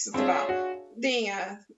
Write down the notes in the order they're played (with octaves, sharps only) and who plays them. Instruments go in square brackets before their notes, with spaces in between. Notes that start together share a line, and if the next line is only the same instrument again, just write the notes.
[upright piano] C4 [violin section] D4 F4 G#4 C#5 E5
[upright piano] F#4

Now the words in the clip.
Så att det bara, det är inga,